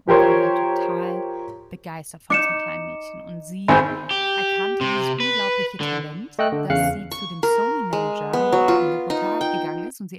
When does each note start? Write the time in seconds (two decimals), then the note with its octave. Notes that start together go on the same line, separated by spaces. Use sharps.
0.07 F3 G4 A#4 C5 C#5
2.30 D4 D#4 D6 C#7 E7
3.68 G#1 C5 G#5 B5
4.11 G4
4.81 C3
5.20 B4
5.81 D3
6.39 A3 D#5 G5 E6 F#6
6.52 D3
6.70 E2 C#3 F5 F#6 C#7
7.11 C#6
7.43 A#4
7.93 G#3
8.33 B3
8.52 F#3
8.68 F4
9.10 D#4
9.41 G5